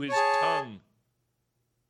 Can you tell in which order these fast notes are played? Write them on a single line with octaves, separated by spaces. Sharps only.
C#5 A5 G#4